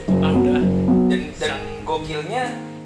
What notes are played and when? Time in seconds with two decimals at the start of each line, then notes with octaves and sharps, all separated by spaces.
0.08 F#1
0.34 F#2 F#3 B3
0.61 F#1
0.88 F#3 B3